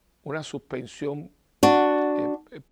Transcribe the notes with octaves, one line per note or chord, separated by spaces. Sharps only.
D4 F#4